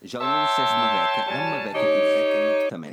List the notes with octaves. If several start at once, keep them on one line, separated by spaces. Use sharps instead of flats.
C#5 E5 G5 A5 C6
F#3 G3 G#5 A5
D#4 G4 C#5